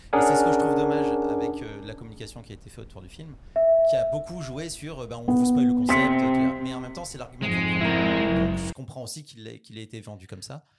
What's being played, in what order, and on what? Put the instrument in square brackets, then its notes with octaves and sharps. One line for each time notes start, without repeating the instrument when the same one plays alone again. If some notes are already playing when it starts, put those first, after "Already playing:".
[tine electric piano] C#4 D4 G#4 A#4 F#5 G#5
[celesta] E5
[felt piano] B3
[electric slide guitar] C4 G4 [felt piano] C6 B6 C#7
[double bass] F2 G#2 [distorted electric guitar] G#3
[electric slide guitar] E4 A#4
[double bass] F#1